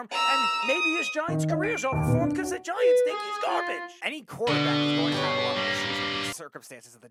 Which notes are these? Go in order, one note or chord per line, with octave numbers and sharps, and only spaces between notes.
A#5 E6
D#6
D#3
D#4
D7
D#2
B2
D4
F#4
B4
G#4
F4
B2 D3
G2 G4 C#5
G3 A#3